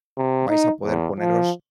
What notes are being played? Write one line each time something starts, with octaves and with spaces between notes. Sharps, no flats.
C3
D#4
E2
F3